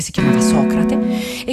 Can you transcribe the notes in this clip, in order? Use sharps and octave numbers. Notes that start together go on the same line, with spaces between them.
F#3 A3 B3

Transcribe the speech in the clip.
si chiamava Socrate, e